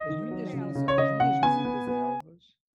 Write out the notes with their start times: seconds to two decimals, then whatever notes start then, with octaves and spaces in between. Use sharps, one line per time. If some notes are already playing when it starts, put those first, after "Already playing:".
Already playing: D#5
0.09 D#3
0.31 F#3
0.53 C#3
0.75 C#3
0.88 C#5
0.98 C#3 D#5
1.20 C#3 F#5
1.43 B3 G#5
1.65 B3
1.87 B3